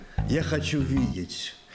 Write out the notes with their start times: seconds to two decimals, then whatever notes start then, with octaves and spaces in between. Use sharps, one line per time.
0.18 G#1
0.40 F2
0.80 E2
0.96 C2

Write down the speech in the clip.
я хочу видеть.